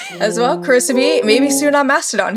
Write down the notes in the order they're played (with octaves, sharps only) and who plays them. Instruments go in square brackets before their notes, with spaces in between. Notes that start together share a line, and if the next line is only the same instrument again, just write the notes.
[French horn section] F3
G4 B4 C5
D3 C#4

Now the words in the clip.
as well, Karissa B. Maybe soon on Mastodon.